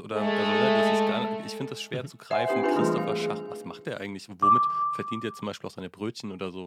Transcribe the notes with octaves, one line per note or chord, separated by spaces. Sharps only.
G#3 A3
C5 E5 F#5 G#5 C6
C4 D#4 G4 B4
D4 F4 G#4 B4 G#5 C6
E3 G3 A3
G#4 F5
G#4
D6